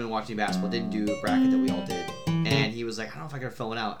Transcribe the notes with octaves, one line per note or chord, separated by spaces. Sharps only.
F#2
C#5
C4
G3
G4
C5
E3
C#3